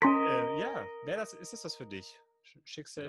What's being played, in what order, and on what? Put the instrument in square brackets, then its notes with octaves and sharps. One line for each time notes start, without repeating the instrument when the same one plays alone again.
[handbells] C#4 C6 B6 [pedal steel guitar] A#4 D#5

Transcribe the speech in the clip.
Äh, ja, wer das, ist das was für dich? Schickst du, ja.